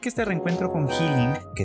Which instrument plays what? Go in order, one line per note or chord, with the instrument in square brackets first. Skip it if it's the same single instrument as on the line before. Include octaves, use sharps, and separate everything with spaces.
[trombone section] C#2 B2 F#3
[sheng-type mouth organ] B3 D#4 G5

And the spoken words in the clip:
que este reencuentro con Healing, que